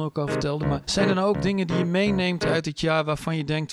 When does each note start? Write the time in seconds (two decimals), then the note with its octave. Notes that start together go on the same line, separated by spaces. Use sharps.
0.28 C3 D#3 G#3
0.63 C#2
0.99 C3 D#3 G#3
1.34 C#2
1.70 C3 D#3 G#3
2.06 C#2
2.41 C3 D#3 G#3